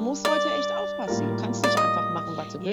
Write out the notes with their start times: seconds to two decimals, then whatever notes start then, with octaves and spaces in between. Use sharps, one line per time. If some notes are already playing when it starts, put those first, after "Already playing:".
Already playing: G3 D4 G4 A#4
0.25 D5
1.07 A2 G3 A#3 F4 A#4
1.64 D5
1.77 D#5